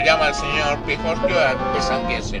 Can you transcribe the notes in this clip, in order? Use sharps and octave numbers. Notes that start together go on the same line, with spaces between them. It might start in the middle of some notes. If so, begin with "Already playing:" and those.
Already playing: F5
G#3
G#3
C#4
A2
A2
A2
A3
B2
C#5
B2
C5
B2
G3 C5
F3 C5
A#3
F3